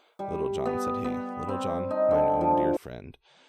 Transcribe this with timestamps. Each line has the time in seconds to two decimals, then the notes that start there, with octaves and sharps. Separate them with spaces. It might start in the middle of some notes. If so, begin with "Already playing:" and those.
0.19 G3
0.65 B3
1.04 B3
1.49 C4
1.91 D#4
2.11 D3
2.41 F3